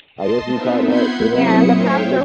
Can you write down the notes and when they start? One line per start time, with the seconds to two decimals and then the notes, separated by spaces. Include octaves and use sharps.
0.17 D#5 A5 C6
0.52 B3 C4 D#4 F4 E5
0.86 F#5 B5 C6 G6 G#6 C7
1.31 F#3 C4 E4 E5 D#6 C#7
1.70 C5 C#5 E5 F5 G5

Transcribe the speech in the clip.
I guess we tied that. Yeah, and the pastor